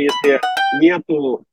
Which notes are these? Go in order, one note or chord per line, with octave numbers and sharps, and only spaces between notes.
B5
D#6
F#5
G5